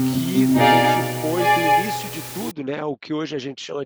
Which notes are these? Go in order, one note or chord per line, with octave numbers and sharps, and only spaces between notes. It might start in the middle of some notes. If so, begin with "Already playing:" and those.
Already playing: C3
C3
C3
C3
B2 D#4 G#4 D5 F5
G#4 D5 G#5